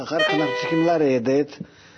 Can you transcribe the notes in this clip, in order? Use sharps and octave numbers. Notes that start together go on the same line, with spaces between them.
D#5
G4
B4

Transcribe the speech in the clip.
אחר כך אנחנו צריכים לרדת